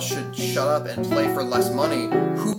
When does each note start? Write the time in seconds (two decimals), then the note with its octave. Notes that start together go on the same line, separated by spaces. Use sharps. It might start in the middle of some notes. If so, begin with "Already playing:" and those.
Already playing: B2 F#3
0.10 G4
0.38 B2 F#3
0.96 A#2 F#3
1.11 E4
1.25 F#4
1.54 A#2 G3 F#4
1.83 E4
2.12 C#3 E3 G3 F#4